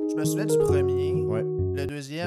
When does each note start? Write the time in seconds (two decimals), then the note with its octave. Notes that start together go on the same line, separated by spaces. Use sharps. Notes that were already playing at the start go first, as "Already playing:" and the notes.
Already playing: D#4 G#4
0.24 D#3
0.50 A#4
0.60 G#4
0.69 F#2 F#4
1.14 D#3
1.59 F#2